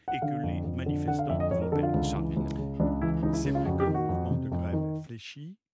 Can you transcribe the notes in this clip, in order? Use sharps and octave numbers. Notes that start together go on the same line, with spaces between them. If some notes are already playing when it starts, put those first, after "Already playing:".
F#5
D3 F5
F2
F2
D3
D3 F#5
F5
F2 E5
D#5
F2 C#5
A#4
D3 A4
F4
C#2
E3
C#2
C#3
C#2 D4
E3 E4
C#2 D#4
E4
C#3
F4
F2 F#4
G4
D#3
F#4
F2
C3
F2
D#3